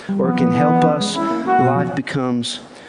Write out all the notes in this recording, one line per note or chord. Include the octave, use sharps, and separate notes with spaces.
G3
F3 B3
F3
E3
E3
C#4
G#3
C#4 E4
A#3
A#3 F#4
B2
F3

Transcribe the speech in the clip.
or can help us. Life becomes